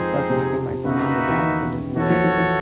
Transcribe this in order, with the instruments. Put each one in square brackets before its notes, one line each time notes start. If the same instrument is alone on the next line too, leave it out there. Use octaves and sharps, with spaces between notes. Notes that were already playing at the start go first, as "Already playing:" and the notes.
Already playing: [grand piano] F3 [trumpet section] G#3 C4 D#4 G#4 C5
[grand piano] C3
[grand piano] C#3 [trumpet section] A#3 D#4 F#4 B4 E5
[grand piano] E3
D#3
[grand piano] E3 [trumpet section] F#4 A4 C#5
[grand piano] F3
F3
E3